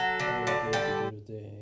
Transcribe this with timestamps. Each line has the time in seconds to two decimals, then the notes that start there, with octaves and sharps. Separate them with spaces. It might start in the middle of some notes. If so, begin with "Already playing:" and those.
Already playing: F#3 A4
0.20 D3
0.47 D3
0.73 G3 A4